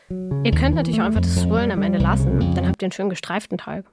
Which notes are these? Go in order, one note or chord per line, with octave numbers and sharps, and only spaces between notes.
F#3
C#3
D#2
E3
A3
F2
F2
G3
G3
C2
C#3
F2